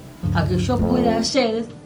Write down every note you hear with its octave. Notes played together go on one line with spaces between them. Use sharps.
D2 G2 C#3 F3
F2 A3 C4